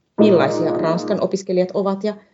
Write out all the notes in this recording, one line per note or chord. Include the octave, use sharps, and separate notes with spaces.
A#2 G#3 D#4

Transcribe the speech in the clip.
Millaisia Ranskan opiskelijat ovat ja